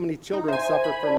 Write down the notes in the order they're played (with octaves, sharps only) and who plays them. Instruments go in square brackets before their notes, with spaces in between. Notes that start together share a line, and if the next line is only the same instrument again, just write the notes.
[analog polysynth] D#4
[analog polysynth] C5 G#5 [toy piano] E5
[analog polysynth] B5
[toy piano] D5 A5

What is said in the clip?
many children suffer from